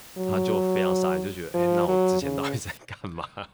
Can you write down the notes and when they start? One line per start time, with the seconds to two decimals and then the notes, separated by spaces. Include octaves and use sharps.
0.18 F#3
1.54 F3
1.88 F#3
2.22 C#3